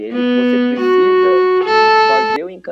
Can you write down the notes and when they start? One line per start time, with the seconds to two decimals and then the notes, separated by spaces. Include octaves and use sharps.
0.12 B3
0.81 F#4
1.64 A4